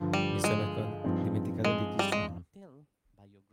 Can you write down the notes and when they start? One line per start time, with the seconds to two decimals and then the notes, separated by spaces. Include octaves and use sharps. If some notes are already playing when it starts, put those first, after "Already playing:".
Already playing: G2 D3 F3
0.13 G3
0.44 G#3
1.04 G2 F3 C4 D#4
1.64 G#3
1.99 G3
2.12 G#3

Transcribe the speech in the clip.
Mi sono con- dimenticato di chi sono.